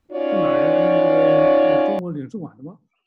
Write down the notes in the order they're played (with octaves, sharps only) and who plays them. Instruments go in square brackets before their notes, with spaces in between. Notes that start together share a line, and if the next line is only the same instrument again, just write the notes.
[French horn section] C#4 D#4 F4 F#4 C#5 D5